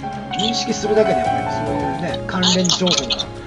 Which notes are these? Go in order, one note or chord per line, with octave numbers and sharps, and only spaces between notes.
A3 G5
F#5
C#4
E4 G5
E5
F#5
D3 G5
A5
E3 G5
A5
G5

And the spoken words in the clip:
ていう認識するだけでやっぱりそういうね関連情報が